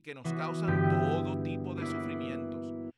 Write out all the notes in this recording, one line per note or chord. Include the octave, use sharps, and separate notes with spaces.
E3 B3 F#4
G2 D3 B3 G4 G6
E4
A#3 B3 E4